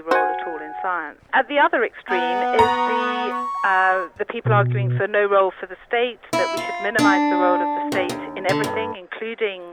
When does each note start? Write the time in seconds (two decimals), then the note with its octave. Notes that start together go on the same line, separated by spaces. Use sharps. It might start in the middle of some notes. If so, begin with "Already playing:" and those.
0.11 F#4 C5 F#5 G#5
2.09 B3 A#5
2.59 A#5 C#6
3.32 C#6
4.45 B2
6.33 E4
6.57 F4
6.99 D4
7.92 G2
8.09 D#2
8.49 D3
8.64 G2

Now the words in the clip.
role at all in science. At the other extreme is the uh, the people arguing for no role for the state, that we should minimize the role of the state in everything, including